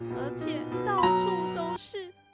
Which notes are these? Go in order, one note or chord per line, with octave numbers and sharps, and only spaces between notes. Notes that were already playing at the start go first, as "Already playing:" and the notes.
Already playing: A#2
B2
D#4
B2
B5
F#3 A#5